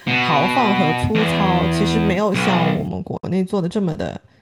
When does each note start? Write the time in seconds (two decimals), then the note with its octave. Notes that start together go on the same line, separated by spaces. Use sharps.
0.07 B2
1.15 E2
2.34 B1